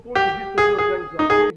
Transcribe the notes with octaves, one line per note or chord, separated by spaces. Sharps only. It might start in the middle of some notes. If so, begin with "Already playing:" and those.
G4
G#4
G#4
D#4
G#4